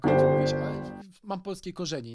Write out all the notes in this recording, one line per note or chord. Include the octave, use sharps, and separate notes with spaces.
G1 D4 G4 C5